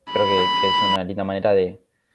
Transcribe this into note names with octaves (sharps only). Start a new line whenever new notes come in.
B5